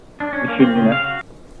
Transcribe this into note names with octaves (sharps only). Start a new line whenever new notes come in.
D4
C#4
A#3
C4
C#3
F5
F#4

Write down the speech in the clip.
definir, né?